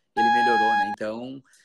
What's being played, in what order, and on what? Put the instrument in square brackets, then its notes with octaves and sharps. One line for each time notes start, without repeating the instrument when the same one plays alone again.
[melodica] G#5